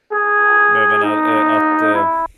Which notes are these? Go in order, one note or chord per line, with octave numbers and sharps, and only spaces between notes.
G#4
D#4
E4